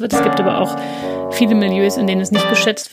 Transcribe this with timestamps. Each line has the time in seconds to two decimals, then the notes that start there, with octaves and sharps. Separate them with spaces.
0.12 F2 D3 A#3 C#4 D5 F#5
1.03 F#2
2.35 F2 G3 D5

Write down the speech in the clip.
wird. Es gibt aber auch viele Milieus, in denen es nicht geschätzt